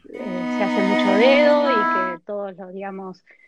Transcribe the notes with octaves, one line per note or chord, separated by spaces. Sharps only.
B3 D#4
E4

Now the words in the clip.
eh, se hace mucho dedo y que todos los, digamos,